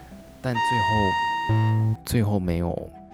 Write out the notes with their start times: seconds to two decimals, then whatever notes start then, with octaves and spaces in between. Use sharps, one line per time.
0.55 A#5
1.49 A2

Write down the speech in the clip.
但最后最后没有，